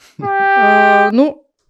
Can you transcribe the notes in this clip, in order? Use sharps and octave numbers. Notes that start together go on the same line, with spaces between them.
G4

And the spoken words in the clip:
Uh, nu,